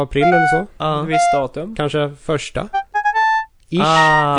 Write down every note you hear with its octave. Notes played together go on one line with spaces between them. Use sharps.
F5
F#5
F5
G5
G#5
G#5
A5
A#5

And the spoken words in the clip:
april eller så? Ja. Ett visst datum. Kanske första? Ish. Ah.